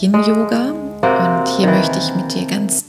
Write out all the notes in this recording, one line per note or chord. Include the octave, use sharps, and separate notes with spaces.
G#3
C3 A#3 C4 F#4
D#3 E3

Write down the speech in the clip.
Yin-Yoga und hier möchte ich mit dir ganz